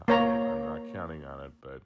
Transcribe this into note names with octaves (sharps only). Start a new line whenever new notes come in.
A#3 C#5 A#5